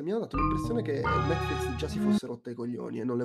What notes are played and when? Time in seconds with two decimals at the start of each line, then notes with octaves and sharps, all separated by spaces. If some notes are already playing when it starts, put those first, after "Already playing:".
0.34 F#1 D3 D#4
0.64 A#2
1.04 D#2 A2 D3 F3 F#4 G#5 D#6
1.86 G#3 F4